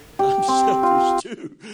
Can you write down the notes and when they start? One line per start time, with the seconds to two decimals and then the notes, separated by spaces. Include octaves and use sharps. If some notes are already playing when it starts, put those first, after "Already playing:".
0.19 G4
0.48 C4
0.83 F4